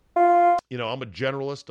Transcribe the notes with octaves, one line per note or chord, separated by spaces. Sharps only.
F4